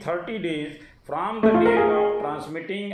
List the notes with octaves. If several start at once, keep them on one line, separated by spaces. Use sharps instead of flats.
A3
F4
A#4
G#4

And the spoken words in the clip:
30 days from the date of transmitting